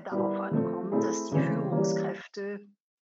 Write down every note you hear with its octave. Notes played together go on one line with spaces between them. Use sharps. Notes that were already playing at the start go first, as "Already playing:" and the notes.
G3 B3 E4 G4 A#4
F3 A3 C4
A3 C4 E4 G#4
C#3 E3 G#3 C4
E3 G3 A#3 C#4